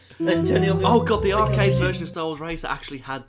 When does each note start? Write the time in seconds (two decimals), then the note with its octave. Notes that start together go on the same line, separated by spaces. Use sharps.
0.20 E3 E4
0.35 F#2
0.43 F#4
0.51 E3
0.67 F#2 G4
0.82 E3 B4
0.97 F#2 B4
1.13 C2 A4
1.25 C2 B4
1.37 C5
1.44 C3 D#5
1.60 F#3 C5
1.75 C2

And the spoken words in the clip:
and all the Oh god, the all arcade version of Star Wars Racer actually had